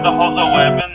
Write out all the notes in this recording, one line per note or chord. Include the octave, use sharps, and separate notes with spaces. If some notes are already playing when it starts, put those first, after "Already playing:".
Already playing: D#3 G#3 B3 F#5
F#5
F5
C#3 F#3 B3 E5